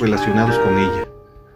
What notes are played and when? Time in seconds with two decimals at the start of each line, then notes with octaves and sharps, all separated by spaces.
0.12 G2 G4 G#5
0.46 A#2 G4 A#4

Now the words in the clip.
relacionados con ella?